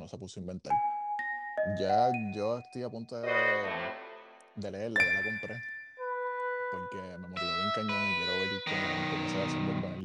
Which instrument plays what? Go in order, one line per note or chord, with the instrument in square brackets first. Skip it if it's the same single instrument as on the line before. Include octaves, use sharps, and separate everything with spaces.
[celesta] G#5
A#6
D#5
F#5
D#7
[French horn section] F#4 B4 C5 D5 D#5
F2 A2 C3 F3 A3
[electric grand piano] A6 D7
[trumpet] B4
[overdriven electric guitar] E5
B4
B1 D#3